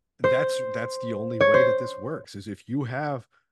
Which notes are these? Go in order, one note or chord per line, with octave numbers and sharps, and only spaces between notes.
C5
C#5
C5